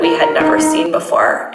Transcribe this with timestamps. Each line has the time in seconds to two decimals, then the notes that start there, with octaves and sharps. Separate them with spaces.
0.04 A#4
0.22 A#4
0.40 D#4
0.58 D#4